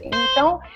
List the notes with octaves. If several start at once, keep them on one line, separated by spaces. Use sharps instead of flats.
C5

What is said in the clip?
Então,